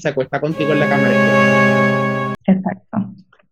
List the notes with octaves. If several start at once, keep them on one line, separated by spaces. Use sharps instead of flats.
C3 G#3 C#5